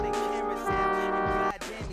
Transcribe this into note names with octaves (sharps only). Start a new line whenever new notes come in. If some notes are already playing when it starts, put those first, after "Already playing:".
Already playing: A#3 D4 G4 G#4
G3 A#3 D#4 F#4 G4
G4